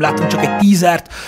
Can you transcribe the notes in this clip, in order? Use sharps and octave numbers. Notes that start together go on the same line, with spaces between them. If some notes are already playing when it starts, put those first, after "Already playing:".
G#2 F#3 A#4 C#5
C5 D#5
F5 G#5